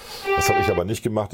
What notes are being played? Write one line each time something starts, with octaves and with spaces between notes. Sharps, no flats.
G4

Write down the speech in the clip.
Das habe ich aber nicht gemacht.